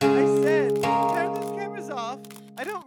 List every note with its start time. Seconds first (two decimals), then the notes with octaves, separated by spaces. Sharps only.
0.01 C#3 G#3 G#4
0.83 G#3 A#3 C#4